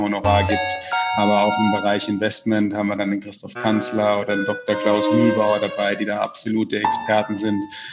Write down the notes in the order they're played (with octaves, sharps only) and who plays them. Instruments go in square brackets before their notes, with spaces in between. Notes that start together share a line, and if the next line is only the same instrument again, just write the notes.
[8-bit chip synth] F#2 A5
C#5 F#5
F#5 A#5 F6
[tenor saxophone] B2
B4
[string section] D#4 [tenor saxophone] C5
[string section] C#5
[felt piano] A5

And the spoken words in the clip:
Honorar gibt. Aber auch im Bereich Investment haben wir dann den Christoph Kanzler oder den Dr. Klaus Mühlbauer dabei, die da absolute Experten sind,